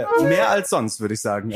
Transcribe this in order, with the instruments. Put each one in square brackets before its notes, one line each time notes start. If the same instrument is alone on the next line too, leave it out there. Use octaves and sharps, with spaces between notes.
[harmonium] G#4
A#4
E4
C#5